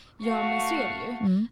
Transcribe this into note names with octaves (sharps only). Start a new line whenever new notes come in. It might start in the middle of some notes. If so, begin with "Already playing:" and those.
A3 F#4 F5 C#6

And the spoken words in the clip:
Ja men så är det ju. Mm.